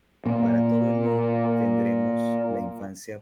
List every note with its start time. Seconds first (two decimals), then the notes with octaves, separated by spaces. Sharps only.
0.26 A#2 A#3